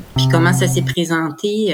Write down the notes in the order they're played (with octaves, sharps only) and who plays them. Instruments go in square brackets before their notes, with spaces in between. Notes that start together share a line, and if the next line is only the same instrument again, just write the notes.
[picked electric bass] C3